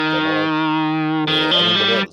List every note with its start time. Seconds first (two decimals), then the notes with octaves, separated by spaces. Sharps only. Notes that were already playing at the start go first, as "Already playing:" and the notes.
Already playing: D#3
1.28 D#3
1.51 F3
1.76 G3